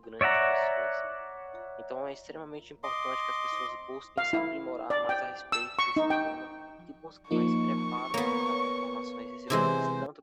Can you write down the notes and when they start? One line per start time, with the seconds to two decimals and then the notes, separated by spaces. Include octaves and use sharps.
0.21 C#5 D5 E5 F#5 A#5
2.83 D#5 C6 D6
4.18 F5
4.33 E4
4.90 D5
5.09 G5
5.52 E6
5.79 C#6
5.96 D#4
6.10 G5
7.31 F3 A#3 D#4 C#6
8.14 A#3 B3 C#5
9.50 C3 E3 G#3 C5